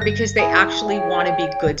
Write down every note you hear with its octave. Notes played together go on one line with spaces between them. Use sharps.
G1 A#6
E4 G#4
C#5 G5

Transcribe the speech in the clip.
because they actually want to be good